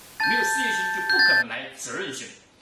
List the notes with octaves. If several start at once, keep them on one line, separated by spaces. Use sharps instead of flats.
A5 G6 A6
G6
A6